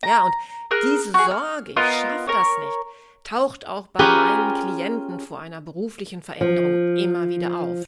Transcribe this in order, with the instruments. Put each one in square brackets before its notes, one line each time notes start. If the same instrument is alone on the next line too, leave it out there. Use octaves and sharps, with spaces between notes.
[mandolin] A#5
G#4 A#4 F6 F#6
F#4 G#4
F6
B3 F4 A#4 D#5
A#4 C#5
[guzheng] C#4 F4 G4 G#4 A#4 B4
[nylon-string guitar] F3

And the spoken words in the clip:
Ja, und diese Sorge, ich schaff das nicht, taucht auch bei meinen Klienten vor einer beruflichen Veränderung immer wieder auf.